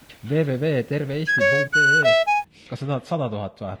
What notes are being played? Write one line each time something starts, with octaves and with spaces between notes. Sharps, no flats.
G#6
C#5
F#6
E5
G#5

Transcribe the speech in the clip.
www.terveeesti.ee kas sa tahad sada tuhat või?